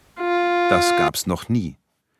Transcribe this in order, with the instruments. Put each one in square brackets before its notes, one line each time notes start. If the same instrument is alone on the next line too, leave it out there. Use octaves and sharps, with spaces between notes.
[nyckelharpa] F4